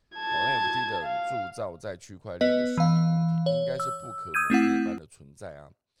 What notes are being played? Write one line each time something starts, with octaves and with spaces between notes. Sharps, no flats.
A5 G#6
F5
B3 B4 D#5
E3 F5
C#5
E6
D#6 E6 G6 G#6 D#7
A3 C4 E4 F#5